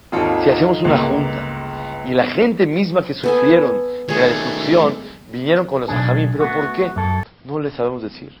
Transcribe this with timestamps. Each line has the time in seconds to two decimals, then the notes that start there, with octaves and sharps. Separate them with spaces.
0.12 G#1 D#2 D#4 F4 A4
0.85 G1 C#2 G#3 A#3
3.23 B3 A4 G#5
4.09 D#3 A3 G#4 C#5
5.88 B1 F#2 D4 G#4
6.40 A3 B3 F#4
6.96 F#2 A4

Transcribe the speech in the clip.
si hacemos una junta y la gente misma que sufrieron de la destrucción vinieron con los ajamín, pero ¿por qué? No les sabemos decir.